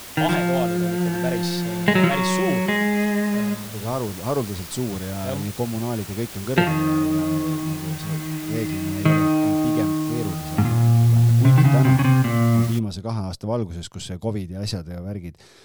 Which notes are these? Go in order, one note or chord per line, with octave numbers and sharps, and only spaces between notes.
D#3
F3
G#3
F#3
F3
F#3
G#3
F3
D#3
D#3
G#2
A#2
C3
D#3
C#3
C3
C#3
C3
A#2